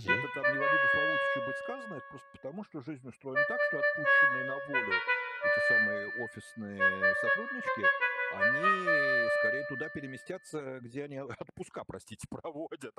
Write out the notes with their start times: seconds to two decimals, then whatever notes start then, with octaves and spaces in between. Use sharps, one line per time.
0.09 B4
0.44 D5
0.61 C#5
3.36 D5
3.59 D5
3.82 D5
4.05 C#5
4.74 B4
4.91 A#4
5.08 B4
5.43 D5
6.80 C#5
7.03 D5
7.26 C#5
7.67 C5
7.84 C#5
8.01 B4
8.18 B4
8.41 D5
8.63 D#5
8.87 D5